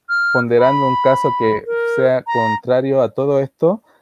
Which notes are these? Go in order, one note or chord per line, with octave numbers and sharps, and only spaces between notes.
F6
B5
A#4
A#5